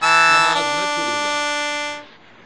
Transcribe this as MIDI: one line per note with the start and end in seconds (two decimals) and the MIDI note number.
0.03 0.54 52
0.03 0.54 81
0.03 0.54 88
0.55 2.01 62